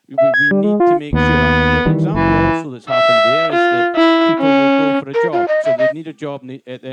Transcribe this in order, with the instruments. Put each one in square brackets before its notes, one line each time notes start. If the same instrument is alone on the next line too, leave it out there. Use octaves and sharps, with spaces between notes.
[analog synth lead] E5
G#6
G3
G#3
F4
[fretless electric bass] D#2 [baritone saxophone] B3
[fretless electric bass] D#3 E3 G3
[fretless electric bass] F#1 [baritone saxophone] E3
[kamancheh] E5
F4
E4
C#4
[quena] A#4
F4
D#5
E5
D#5